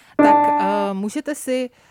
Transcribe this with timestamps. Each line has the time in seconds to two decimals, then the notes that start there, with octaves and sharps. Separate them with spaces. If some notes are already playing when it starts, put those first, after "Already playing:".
0.19 D4